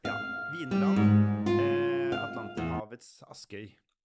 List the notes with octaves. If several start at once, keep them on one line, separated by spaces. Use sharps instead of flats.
F5
G3
G#2
F4
F5
E2